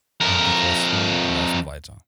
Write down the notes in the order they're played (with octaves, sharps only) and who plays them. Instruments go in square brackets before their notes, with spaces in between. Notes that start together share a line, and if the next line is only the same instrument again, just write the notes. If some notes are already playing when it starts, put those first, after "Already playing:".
[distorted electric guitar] F2 A#4